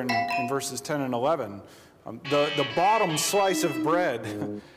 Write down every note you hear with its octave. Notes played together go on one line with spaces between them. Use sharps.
F5 G5 B5 B6
F5 B5 D#7
C#4 F#4
E4
E3
E5
D#4
D#4
G#2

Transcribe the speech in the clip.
in, in verses 10 and 11, um, the, the bottom slice of bread,